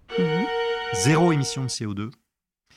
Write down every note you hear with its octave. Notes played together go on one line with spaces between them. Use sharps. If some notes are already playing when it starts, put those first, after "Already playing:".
A#4 F#5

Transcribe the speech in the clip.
mhm. zéro émission de CO2,